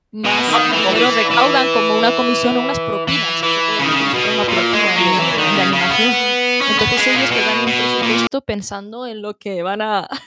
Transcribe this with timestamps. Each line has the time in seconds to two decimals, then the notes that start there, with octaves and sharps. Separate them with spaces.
0.25 B2
0.48 D#3
0.73 E3
0.96 E3
1.31 E3
3.08 E3
3.43 E3
3.79 C#3
3.85 D#3
3.92 C#3
4.14 B2
4.48 A#2
4.73 G#3
4.96 F#3
5.19 E3
5.38 D#3
5.55 C#3
5.73 C#3
5.90 B3
6.61 C#4
6.78 B3
6.96 G#3
7.14 A#2
7.31 B2
7.67 B2
8.02 A#2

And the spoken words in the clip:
más dinero recaudan como una comisión o unas propinas, se puede decir como si mm, fuera una propina de, animación. Mm. Entonces ellos te dan un presupuesto pensando en lo que van a